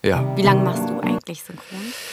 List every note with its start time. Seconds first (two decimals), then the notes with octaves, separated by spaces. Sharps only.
0.13 C3 D#3 G3
0.44 C3 D#3 G3
0.72 G2 F#3 A#3 D4
1.02 F#3 A#3 D4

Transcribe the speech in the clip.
Ja. Wie lange machst du eigentlich synchron?